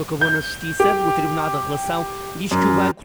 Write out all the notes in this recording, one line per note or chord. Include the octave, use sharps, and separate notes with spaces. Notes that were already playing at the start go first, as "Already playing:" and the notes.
G6
G4
F#2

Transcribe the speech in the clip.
acabou na Justiça. O Tribunal da Relação diz que o banco